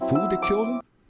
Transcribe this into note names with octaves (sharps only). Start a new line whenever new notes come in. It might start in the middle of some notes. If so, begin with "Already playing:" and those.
Already playing: F#3 C4 E4
E6
D6